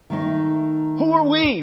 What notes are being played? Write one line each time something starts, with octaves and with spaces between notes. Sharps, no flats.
D#3 A3 D#4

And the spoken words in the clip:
Who are we?